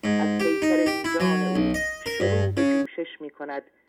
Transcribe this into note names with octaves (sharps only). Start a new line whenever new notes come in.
G#2
G4
D#4
G4
E4
F#3
B1
D#5
A#4
G2
C#3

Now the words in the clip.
از پیکر بیجان او شروع به جوشش می کند